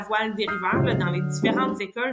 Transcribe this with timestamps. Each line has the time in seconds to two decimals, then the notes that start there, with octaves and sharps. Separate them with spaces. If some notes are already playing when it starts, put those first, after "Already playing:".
0.48 D#6 F6 G6 C7
0.72 F#1 C#2 A2 C3 F3 F#3
0.98 D3 F#3
1.42 F#3 G#3 C4 D4 D#4 G4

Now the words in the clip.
voile dériveur là, dans les différentes écoles.